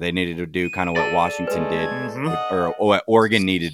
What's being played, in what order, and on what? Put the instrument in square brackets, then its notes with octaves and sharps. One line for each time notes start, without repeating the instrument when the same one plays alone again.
[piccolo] D#7
[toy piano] G#4 A5 [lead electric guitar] A4 D5
[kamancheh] G#3 A3 [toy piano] B4
[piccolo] G#6
[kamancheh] D#5 F#5 [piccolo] D#6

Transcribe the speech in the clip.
They needed to do kind of what Washington did hmm or, or what Oregon needed